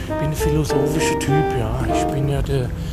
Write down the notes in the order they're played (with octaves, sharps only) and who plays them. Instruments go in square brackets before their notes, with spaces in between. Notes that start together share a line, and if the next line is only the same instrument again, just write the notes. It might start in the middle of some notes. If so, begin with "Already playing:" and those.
Already playing: [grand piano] F3 C4 G4
[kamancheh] D#4
A4
[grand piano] C3 D#3 A#3 D4 G4 [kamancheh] A4
[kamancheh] A#4
G4
[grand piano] D#3 A3 D#4 G4 [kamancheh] F4